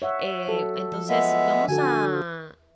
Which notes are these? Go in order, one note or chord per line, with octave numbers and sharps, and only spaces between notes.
C#5 E5 F#5
F#3 A4
F3 A4
G#3 B3 E5
D3 F#4 A4 G#5